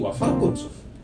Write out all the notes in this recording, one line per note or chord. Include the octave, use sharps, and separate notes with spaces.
D2 C3 F3 A#3 C4
D4